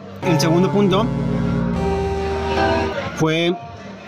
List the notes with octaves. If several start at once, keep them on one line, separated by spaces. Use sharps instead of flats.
C#3 F#3 A4
A#1
D#2 G4
B3 E4 G5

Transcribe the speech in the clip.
el segundo punto fue